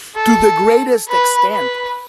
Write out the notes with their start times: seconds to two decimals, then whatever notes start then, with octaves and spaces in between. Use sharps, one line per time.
0.15 A4
1.08 B4
1.54 B4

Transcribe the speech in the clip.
to the greatest extent.